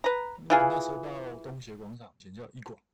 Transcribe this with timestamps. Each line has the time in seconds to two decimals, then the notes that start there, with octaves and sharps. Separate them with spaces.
0.04 B4 A#5
0.50 E3 F4 G#4